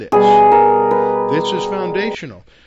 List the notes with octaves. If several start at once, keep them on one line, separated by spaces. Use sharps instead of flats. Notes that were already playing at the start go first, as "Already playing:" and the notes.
B2 G3 G#4
A#4
B4